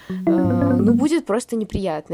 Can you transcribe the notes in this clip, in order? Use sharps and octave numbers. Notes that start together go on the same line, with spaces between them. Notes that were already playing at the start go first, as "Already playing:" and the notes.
F#3
F#3 E4
C#4
G#2
B3
G#2 C#4
B3
F#3 G#3
A#3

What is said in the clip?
э, ну, будет просто неприятно.